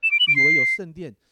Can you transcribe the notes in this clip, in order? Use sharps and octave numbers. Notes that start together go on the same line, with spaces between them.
E7
D7
F#7
D7
C7